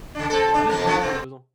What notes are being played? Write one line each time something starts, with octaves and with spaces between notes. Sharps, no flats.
C#3 D4
C4 A4
D4
F2 A#3 A#4
F3 A#3 B3
C3 C4